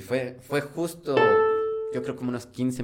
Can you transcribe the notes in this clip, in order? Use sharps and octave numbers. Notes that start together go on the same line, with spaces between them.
A4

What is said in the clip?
fue, fue justo, yo creo como unos 15